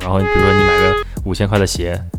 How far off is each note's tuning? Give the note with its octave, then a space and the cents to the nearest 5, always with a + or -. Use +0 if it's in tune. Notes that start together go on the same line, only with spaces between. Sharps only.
G#4 +10